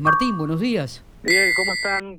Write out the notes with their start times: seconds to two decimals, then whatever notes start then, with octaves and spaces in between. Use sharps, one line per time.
0.05 C#6 D6 G6
1.28 B6 C7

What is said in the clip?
Martín, buenos días. Miguel, ¿cómo están?